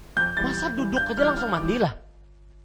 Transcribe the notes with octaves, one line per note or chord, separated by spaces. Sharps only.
F2 G6
E3 G3 A6
F2
E3 G3
G2 G6
E3 G3 F6
G6
G2 F6
E3 G3 D6